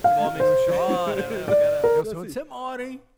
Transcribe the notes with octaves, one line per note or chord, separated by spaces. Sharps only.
F5
C5
D5
A#4